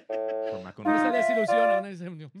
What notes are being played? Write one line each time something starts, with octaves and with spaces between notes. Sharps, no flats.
A2
D#4 F4
E5
F4 D5